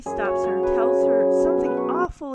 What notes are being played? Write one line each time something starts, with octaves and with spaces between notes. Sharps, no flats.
F#2 G#4
C#3 C#5
F#3 C#5
F#3 B4
C#3
F#2
F#3
B2
B2
B4
F#3 C#5